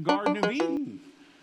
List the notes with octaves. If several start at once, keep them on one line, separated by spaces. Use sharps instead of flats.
D4
D4
G#3
E3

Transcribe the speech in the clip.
Garden of Eden.